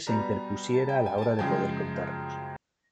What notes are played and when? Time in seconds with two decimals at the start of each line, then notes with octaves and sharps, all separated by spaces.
0.07 B2 G3 A#5
0.73 A5
0.89 G5
1.06 G#5
1.18 A5
1.22 G#5
1.39 F#2 C#3 F3 G#3 G5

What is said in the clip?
se interpusiera a la hora de poder contarlos.